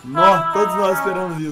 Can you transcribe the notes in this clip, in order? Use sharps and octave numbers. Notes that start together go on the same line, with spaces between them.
E4
D#4
C#4